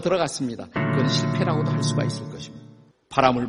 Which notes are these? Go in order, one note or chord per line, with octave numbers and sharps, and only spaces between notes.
A#2 D3 D#3 F#3 A3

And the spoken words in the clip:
들어갔습니다. 그건 실패라고도 할 수가 있을 것입니다. 바람을